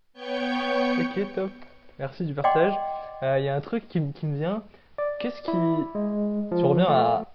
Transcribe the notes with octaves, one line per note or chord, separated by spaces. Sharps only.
B3 C#5 G5 C#6 G6 C#7
D5 D#5 F#5 G5 C6 D6
D5
E4
G#3
F3
A3